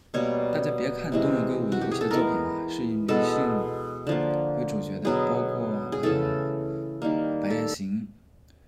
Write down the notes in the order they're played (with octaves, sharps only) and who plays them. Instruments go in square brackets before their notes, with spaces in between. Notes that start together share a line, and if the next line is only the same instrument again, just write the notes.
[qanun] B2 G3 A#3 C#5
C3 E3 G#3
F#4
G4
G#4
A4
E3 G#3 B3 A#4
B2 G#3 B3 A4
D3 F3 A#3
B2 F#3 B3 G#4
G#4
C#3 E3 A3 A4
D#3 G3 A#3
A4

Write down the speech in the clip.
大家别看东野圭吾有一些作品啊，是以女性为主角的，包括呃《白夜行》。